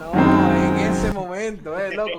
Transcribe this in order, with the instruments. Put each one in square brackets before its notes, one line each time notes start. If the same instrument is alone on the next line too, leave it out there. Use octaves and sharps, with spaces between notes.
[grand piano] F#2 D#3 G#3 C4